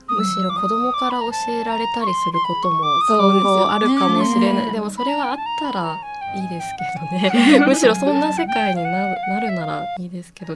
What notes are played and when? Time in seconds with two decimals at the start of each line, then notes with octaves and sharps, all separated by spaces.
0.09 D#6
0.19 E6
0.50 D6
0.56 D#6
0.94 D6
1.10 B5
1.21 A#5
1.31 A5
1.70 A#5
2.01 C#6
2.07 C6
2.34 C6
2.44 B5
2.63 C#6
2.83 D6
3.01 D#6
3.19 D6
3.96 D6
4.20 C6
4.46 B5
4.98 B5
5.08 A#5
5.23 G5
5.30 G#5
5.38 A5
5.46 A#5
5.65 B5
5.84 A#5
6.03 G#5
6.21 G5
6.41 G#5
6.60 G5
6.78 F#5
6.97 G#5
7.30 F#5
7.35 G5
7.51 F5
7.59 F#5
7.65 G5
7.72 G#5
8.09 A5
8.38 F#5
8.47 G5
8.76 F5
8.85 F#5
9.16 F5
9.23 F#5
9.49 E5
9.61 F5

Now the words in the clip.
むしろ子供から教えられたりすることも今後あるかもしれない。ででもそれはあったらいいですけどね。むしろそんな世界になるならいいですけど。